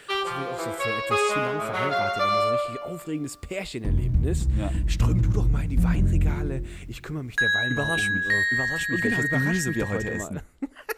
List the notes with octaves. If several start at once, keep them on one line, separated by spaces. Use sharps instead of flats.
G4
F3
E3
C#5
G#4
G#3
A2
F#3
F5
D5
F1
B2
D#2
C2
G1
A#2
G#1
G1
F3
F3
F1
F4
G#6
A#6